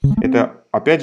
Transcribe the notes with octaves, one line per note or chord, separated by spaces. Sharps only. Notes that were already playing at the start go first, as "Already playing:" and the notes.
C#3
G#3
A3
C4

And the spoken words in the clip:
Это, опять